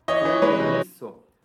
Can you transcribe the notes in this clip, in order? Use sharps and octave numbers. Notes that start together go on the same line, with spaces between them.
E3 C#5 D#5
E3
G#3 B4 C#5
C3